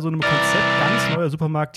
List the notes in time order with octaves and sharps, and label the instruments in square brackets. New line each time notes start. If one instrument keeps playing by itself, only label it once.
[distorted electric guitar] C2 A#4 [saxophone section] E3 D5 [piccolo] A6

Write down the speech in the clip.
so einem Konzept, ganz neuer Supermarkt